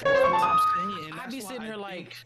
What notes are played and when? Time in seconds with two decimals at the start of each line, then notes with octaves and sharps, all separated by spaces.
0.05 C#5
0.15 C5
0.24 C#6
0.33 A5
0.42 D#6